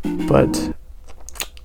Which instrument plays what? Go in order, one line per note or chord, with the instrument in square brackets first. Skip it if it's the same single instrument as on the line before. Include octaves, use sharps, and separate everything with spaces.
[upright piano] F3 [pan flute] D4
[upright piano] F3 [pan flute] D#4
[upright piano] A2
B3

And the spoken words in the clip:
but